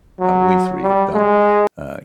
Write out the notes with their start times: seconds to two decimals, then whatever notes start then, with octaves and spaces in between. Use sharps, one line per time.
0.20 F#3
0.82 G3
1.14 G#3